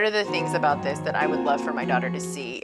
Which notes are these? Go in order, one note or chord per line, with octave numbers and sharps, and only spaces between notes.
D#3 B3 D#4 F#4 A#4 C5
G#2 D#3 F#3
A#3 C4 F4 F#4 G#5
F3 F#4 G#4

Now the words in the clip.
are the things about this that I would love for my daughter to see,